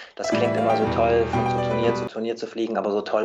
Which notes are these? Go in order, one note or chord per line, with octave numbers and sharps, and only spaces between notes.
E5
A2 E3 G3 D5
E5
F5
G5
E2 B2 G3
B2 G3 G5
G5
D5
B4
B2
G3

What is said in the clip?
das klingt immer so toll, von zu Turnier zu Turnier zu fliegen, aber so toll